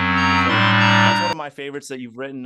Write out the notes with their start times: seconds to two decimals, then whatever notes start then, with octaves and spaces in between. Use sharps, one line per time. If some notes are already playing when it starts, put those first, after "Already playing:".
Already playing: F#2 F#3 C4
0.17 A#5
0.48 A2 G3 D4 C6
0.80 A#5